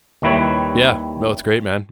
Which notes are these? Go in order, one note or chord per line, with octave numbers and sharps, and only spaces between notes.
D#2 D#3 G3 E4 B4 C#5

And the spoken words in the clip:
Yeah, no, it's great, man.